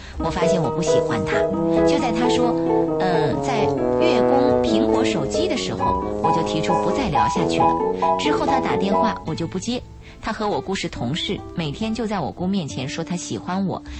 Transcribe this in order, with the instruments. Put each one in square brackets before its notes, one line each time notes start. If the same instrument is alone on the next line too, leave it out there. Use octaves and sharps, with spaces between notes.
[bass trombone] D#3 [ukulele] D#4
[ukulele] G#4 B4 E5
D#4
G#4 B4 E5
D#4
G#4 B4 E5
[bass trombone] E3 [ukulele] D#4
[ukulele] G#4 B4 E5
[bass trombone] E3 [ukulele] D#4
[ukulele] F#4 A4
D#4
F#4 A4
[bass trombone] D#3 [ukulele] D#4
[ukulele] F#4 A4
[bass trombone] C#3 [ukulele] D#4
[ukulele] F#4 A4
[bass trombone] B2 [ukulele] E4
[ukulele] A4 D#5
E4
A4 D#5
[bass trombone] A2 [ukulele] E4
[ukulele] A4 D#5
[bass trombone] G#2 [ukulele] E4
[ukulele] A4 D#5
[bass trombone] F#2 [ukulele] F#4
[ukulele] C#5 G#5 B5
[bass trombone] G#2 [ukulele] F#4
[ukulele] C#5 G#5 B5
F#4
C#5 G#5 B5
F#4
C#5 G#5 B5
[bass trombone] E2 [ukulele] A4
[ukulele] E5 G#5 B5
[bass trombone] F#2 [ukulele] A4
[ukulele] E5 G#5 B5
[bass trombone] E2 [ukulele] A4
[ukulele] E5 G#5 B5
[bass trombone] F#2 [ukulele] A4
[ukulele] E5 G#5 B5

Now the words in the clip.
我发现我不喜欢他。就在他说，嗯，在月供苹果手机的时候，我就提出不再聊下去了。之后他打电话，我就不接。他和我姑是同事，每天就在我姑面前说他喜欢我，